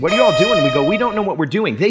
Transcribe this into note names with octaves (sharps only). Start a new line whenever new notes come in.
D#5